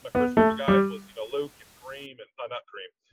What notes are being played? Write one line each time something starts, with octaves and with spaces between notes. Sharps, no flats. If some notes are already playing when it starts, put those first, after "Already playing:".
B3
A3
G3